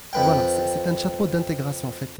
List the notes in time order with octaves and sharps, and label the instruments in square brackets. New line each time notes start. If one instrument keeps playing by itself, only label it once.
[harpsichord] F2 B4 G5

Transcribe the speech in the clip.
Voilà, c'est un chatbot d'intégration en fait.